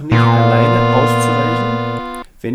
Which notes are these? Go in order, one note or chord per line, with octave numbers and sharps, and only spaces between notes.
A#2 B3 F4